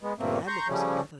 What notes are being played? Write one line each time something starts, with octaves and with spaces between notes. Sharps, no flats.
G#3 B3
G2 A#2 A3 A#3 C4
A#5 C6 C#6 G6
C#3 F3 G3 A3 C#4